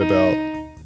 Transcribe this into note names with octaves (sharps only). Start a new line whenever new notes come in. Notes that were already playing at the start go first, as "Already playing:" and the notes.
Already playing: D#4